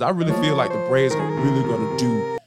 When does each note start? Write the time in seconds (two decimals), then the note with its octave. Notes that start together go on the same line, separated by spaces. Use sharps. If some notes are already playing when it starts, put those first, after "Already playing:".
0.22 D#5
0.30 F3 C#5
0.70 C5
1.10 D#3 A#4
1.20 G#4
1.30 A#4
1.37 C3
1.65 C3
1.90 C3